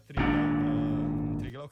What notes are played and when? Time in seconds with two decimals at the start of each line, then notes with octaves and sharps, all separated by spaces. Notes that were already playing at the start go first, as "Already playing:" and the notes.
0.17 G#1 A#2 D4